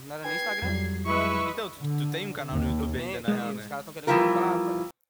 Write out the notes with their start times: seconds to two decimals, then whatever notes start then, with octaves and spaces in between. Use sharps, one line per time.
0.24 B4 G5 G#5 G#6 C7
0.62 F2 F#3 G3
1.05 G#3 E4 B4 E5 C#6
1.78 D3
2.51 D#2
3.28 G#3
4.07 E2 E3 F3 G3 F4 A#4